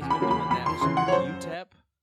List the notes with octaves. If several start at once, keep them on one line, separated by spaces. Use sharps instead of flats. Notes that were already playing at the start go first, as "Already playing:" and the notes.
Already playing: E2
B5
C#3 F#3 A#3
B5
F2 B5
C6
C#3 E3 C6
F#5
C#5
F#2 C5